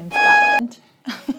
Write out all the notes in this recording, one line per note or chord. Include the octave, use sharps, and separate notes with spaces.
G#5